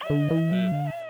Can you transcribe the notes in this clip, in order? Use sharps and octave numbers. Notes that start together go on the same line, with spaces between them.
D3
E3
F#3
D3